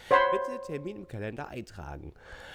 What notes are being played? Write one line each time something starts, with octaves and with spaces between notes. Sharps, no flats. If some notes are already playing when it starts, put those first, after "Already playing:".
C5 C#5 F#5 B5 C6